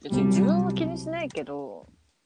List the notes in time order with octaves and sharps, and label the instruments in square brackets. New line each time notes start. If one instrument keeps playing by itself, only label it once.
[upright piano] C2 C3 F#3 [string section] G3